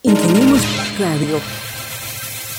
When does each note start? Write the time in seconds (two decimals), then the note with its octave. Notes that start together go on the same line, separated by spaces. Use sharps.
0.07 G#3 D4 D#4